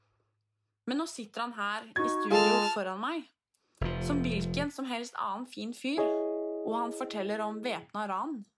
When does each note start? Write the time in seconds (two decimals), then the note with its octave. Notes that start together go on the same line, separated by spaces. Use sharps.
1.96 D#4 F#4 G#6
2.30 G#3 F4 G#4 A4 A5 F6
3.81 F1 F3
5.97 E4 G#4 C#5 D#5